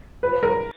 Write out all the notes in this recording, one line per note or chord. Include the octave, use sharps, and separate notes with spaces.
B4
A#4